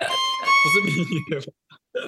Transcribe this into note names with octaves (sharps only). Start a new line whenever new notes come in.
C6
C#6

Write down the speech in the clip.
不是毕业吧？